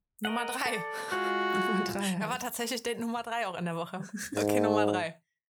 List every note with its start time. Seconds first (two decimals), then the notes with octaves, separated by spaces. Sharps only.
0.25 A#4 D#5 F#5
0.66 A4 D5
1.12 G#3 F4 F#4
4.36 G#2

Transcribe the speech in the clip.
Nummer drei. Nummer drei. Er war tatsächlich Date Nummer drei auch in der Woche. Okay, Nummer drei.